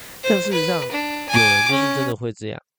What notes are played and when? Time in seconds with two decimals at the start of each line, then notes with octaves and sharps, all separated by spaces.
0.23 C5
0.52 B4
0.91 D4
1.29 G#5 D6
1.71 C#4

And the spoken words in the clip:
但事实上，有人就是真的会这样，